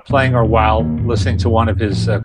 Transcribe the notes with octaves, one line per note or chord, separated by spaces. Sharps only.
F#2 B2
D#2 C4
D#3 A#3
A1 G#2
F2 G#2
A2 F3